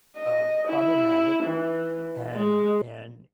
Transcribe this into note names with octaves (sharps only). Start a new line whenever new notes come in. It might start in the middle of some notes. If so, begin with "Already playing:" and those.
D#5
E4
E3
G#3